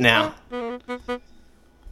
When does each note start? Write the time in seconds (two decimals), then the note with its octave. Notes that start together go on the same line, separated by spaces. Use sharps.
0.15 D#4
0.52 B3
0.61 A#3
0.69 B3
0.88 B3
1.08 B3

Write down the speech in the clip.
now.